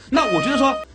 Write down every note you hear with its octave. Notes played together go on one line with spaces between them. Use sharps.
D#5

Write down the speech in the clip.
那我觉得说，